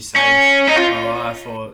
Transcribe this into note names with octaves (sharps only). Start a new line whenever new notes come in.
C#4
D#4
F4